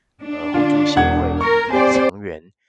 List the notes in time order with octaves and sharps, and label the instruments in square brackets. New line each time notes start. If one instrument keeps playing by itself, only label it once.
[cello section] D4
[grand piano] D3 F4
E1 F#5 G#6
[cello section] A#4 [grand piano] C#6
[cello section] C4 C5 D5 [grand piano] G4 G#5